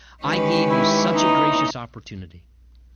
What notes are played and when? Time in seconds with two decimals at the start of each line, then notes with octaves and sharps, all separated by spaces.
0.23 D#3 G#3 C#4 G4 B4
0.68 E4
1.15 A#3 C#4 D#4 E4